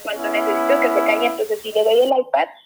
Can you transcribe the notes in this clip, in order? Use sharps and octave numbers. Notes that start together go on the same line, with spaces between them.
B3 C#4 E4